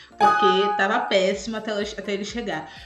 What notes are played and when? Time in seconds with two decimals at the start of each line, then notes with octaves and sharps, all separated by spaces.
0.21 G#5 D#6 F#6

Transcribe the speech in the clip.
Porque tava péssima até, até ele chegar.